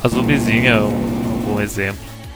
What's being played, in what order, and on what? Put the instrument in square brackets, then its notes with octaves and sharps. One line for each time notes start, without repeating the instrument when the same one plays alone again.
[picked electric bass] C2 A#2 E3